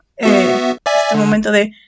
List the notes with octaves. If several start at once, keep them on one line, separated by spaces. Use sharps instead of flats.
B3 F#4 E5
D5 E5 G#5
D3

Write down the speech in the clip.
eh, este momento de,